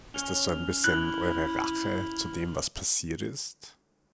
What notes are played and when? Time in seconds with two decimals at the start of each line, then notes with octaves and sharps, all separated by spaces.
0.14 C#4 F6 F7 G7
0.84 E4 F#6 F#7